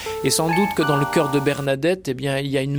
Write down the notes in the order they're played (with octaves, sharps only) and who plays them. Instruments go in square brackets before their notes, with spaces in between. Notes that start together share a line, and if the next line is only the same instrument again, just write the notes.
[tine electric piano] A4
[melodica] D4 E4 [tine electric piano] G#5 A5 C#7
[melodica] A#3 D4 G4 [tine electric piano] D6 F#6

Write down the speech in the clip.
Et sans doute que dans le cœur de Bernadette, eh bien, il y a une